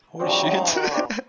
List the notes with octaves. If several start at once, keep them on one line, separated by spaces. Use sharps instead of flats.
F3 C4 D4 F#4
G#3 C#5 G5 C6
C#4 D#4
C5
A#4
C4 D4 G4 C#5